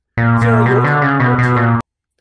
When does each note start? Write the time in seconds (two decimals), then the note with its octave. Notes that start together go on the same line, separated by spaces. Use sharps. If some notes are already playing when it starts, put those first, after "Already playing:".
0.17 A#2
0.41 A#2
0.66 B2
0.84 D3
1.02 C#3
1.20 B2
1.39 B2
1.56 A#2